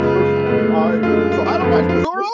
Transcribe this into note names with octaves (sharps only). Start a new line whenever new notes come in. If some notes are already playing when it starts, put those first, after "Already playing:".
Already playing: F#2 C#3 G#3 B3 F4
A2 G#3 B3
F#2 D3 G#3 F4
F4
F2 D3 F3 B3
F4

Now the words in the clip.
First of all, all right. So I don't watch let's, Puro.